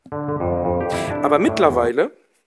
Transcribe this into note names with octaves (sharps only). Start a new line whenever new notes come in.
D3
D3
F2
F2
G4
E4
D4
A2
E2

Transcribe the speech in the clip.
Aber mittlerweile,